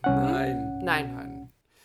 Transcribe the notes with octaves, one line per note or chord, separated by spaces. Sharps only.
C2 C#4 F#5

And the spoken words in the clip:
Nein. Nein. nein.